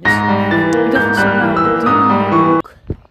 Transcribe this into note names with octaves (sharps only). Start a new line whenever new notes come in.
G#2 A#6
G3
E3 A6
A#3
G#2 G6
G3 F#6
F6
E3
E6
A#3
G#2 D#6
G3
E3 C#6